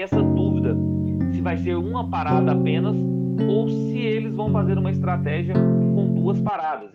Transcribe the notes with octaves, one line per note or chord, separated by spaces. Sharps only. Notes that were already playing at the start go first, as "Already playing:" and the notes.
F#2 C#3 F#3 A3 D#4
F#2 F3 C4
C3 F#3 C4 F#4
C#3 A3 C#4 A4
F#2 C#3 F#3
C3 F3 A3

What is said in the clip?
essa dúvida se vai ser uma parada apenas ou se eles vão fazer uma estratégia com duas paradas.